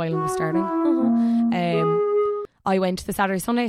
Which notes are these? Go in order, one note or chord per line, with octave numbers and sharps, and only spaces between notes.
F#4
E4
A#3
G#4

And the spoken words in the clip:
Island was starting. Um, I went to the Saturday Sunday.